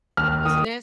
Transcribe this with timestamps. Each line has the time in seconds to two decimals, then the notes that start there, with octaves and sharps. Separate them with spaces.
0.17 D#2 F6
0.45 D#3 D#6